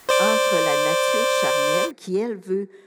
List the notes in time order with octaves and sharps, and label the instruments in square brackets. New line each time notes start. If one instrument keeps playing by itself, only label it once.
[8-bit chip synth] C5 D5 D6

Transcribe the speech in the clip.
entre la nature charnelle qui, elle, veut